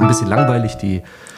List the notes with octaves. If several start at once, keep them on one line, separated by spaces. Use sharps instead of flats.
E4 A5 D6 E6
C#5 D#5 F#5 E6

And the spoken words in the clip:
ein bisschen langweilig, die.